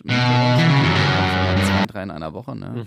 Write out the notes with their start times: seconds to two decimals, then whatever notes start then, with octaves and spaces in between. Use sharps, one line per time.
0.09 B2
0.58 E3
0.71 C#3
0.82 F#2
0.96 G2
1.07 F#2
1.57 G2